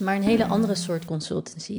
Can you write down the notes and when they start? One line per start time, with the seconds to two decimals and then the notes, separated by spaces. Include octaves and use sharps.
0.27 C#4
0.33 A#3
0.39 F3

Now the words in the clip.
Maar een hele andere soort consultancy.